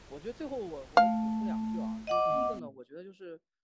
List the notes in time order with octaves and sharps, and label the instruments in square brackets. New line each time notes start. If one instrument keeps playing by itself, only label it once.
[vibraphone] A3 [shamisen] F5
[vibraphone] D#5 F#5 D6